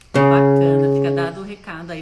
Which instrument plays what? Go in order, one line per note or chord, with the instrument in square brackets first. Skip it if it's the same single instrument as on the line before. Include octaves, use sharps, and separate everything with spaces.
[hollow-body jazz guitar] C#3